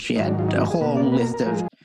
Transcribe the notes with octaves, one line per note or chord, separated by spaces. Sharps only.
G#2 D#3 F#3 D#4
D4
F4
D#4
D#4
G#4
B2 A#3 B4
D5
B4
A#4
A#4
F3 G#3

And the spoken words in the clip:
She had a whole list of